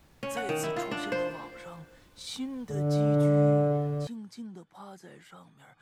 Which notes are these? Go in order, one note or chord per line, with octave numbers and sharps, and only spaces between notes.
C#4
F#5
D#3
E4
F4
D4
C5
D3